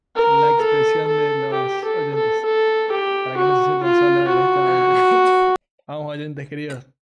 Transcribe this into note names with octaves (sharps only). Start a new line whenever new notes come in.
A#4
A4
A4
G4
A4
A4
A4
G4
F#4
F4
F#4